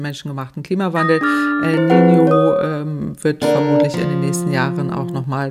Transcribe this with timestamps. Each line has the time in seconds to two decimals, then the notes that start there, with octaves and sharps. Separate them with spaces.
0.96 D#6 A#6
1.21 D4 G#4 D6 F6 A6
1.74 E4 C5
1.90 C4 E4 G#4 B4 F#5
2.27 C#5 D#6
3.42 D3 D4 A#4
3.94 F3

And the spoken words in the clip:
menschengemachten Klimawandel. El Nino ähm, wird vermutlich in den nächsten Jahren auch nochmal